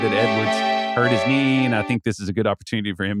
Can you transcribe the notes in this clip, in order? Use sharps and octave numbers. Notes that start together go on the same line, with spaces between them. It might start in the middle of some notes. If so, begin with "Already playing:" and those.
Already playing: A3 C#4 G4
E5 G5
E5 G5
D4 G4 C#5 E5